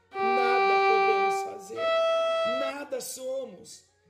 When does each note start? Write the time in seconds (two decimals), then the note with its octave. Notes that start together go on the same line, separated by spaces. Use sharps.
0.15 G4
1.78 E5